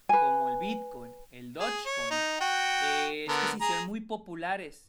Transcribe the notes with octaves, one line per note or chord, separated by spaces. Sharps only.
B4 G#5
G#4
C#5
D#4
F#4 G5
D3 B3 A#4
G#4 A#5